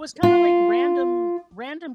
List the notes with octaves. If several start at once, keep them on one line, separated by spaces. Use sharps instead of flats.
F4